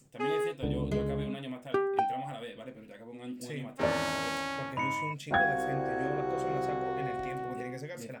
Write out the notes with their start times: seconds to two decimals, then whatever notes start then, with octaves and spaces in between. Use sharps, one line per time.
0.19 G#4
0.63 C#2 D3
0.91 G#3
1.74 G4
1.99 G5
3.79 G#1 E2 C#4 A#4 D5
4.77 G#2 B5 C#7
5.31 C2 F#4 F5 G5 G#6